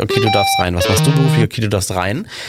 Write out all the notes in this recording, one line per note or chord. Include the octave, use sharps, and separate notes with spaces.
G4
G5
A4 C#5
D#3